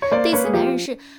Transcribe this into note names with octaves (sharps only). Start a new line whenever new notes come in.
C#5
A#3 C5 D5
A#3 B4 C#5
G#4
F3 F4 G4